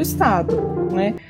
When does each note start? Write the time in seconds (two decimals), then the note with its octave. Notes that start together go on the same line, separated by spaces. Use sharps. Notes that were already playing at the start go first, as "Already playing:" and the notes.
Already playing: F2 D3 F3
0.48 A4
0.58 G4
0.76 F4
0.93 F4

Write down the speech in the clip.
Estado, né?